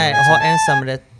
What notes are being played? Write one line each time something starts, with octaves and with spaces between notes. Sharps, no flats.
G#5
A5
G#5